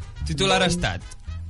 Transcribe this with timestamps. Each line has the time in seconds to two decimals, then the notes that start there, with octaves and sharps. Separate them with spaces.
0.21 D2
0.35 C#3
0.50 B4
0.66 F3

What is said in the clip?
titular ha estat